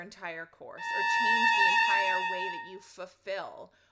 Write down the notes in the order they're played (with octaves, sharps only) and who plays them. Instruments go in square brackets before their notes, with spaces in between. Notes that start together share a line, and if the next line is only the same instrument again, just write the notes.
[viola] A5 A#5